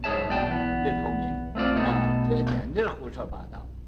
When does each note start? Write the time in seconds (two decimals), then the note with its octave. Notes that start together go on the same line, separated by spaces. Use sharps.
0.04 G#2 G#4 C#5 E5 A5
0.29 B2 D5 G5 A5
0.47 E2 B3
1.55 A3 C4 F4 D5
1.75 B2 A3 B3 D#4 A4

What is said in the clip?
呃，日头明，啊，这简直是胡说八道。